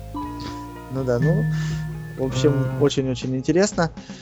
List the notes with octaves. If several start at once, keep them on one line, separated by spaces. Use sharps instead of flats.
D4 B5
D#3 A6
C3